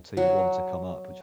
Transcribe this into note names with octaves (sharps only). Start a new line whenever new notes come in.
F#3